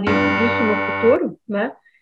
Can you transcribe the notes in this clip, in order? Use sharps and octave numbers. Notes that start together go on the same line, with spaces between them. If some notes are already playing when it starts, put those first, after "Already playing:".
G2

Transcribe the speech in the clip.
disso, no futuro, né?